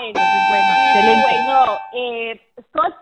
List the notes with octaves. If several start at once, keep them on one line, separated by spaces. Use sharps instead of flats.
G5 A5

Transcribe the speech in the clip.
Entonces, bueno, excelente. Sí, güey, no. Eh,